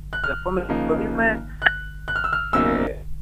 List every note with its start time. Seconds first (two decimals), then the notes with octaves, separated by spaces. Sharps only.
0.13 F#6
0.24 F6
0.69 C#3 F3 A#3 D#4
1.62 F#6
2.08 F#6
2.16 F6
2.24 E6
2.33 F6
2.53 E2 C#3 F#3 A#3 D#4 E6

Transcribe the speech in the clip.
después me eh,